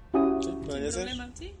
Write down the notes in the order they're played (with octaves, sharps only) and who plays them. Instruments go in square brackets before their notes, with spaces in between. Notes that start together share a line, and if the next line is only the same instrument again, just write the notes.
[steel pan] C#4 E4 F#4 G4 G#5 D#6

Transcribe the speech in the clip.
¿Sí? sin ¿Podría ser? problema, sí.